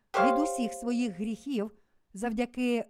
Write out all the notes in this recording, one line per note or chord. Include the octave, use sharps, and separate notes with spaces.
G4 C5 C#5 F5